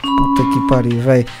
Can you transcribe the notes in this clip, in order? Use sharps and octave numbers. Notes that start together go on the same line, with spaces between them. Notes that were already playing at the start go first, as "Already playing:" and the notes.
C#4 B5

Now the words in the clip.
Puta que pariu, velho.